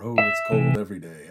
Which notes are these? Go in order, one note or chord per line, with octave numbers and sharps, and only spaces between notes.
E5
C3 E3